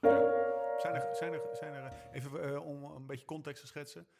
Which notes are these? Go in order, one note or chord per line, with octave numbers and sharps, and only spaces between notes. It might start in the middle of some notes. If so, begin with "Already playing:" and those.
A#4 C#5 D5 F5